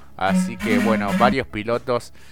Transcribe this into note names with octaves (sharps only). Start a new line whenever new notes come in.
F#3
G#3
B3
G#3
F#3
G#3